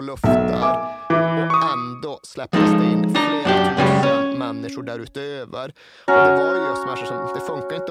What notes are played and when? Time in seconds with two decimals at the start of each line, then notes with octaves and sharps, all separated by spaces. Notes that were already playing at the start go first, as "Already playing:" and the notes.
0.24 B1 E5
0.62 E5 G#5 D6
1.10 E3 E4 D6
1.50 C#6 D#6
2.53 F3 G#3 D#4 A4
3.15 D4 A#5
3.45 F#2 D4 G4
3.77 F#2 C#3 G3 G#3
4.03 C#4
6.08 C#4 F#4 A#5